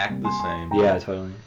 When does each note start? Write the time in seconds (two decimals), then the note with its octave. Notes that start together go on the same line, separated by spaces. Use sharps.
0.09 C3 G3 A#3
0.25 G#5 C6
0.40 G#5 C6
0.71 C3 F3 G#3 G5 A#5